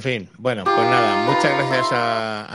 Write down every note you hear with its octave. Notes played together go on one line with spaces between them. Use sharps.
D#4 F4 G4
B4 A#5
E5 C6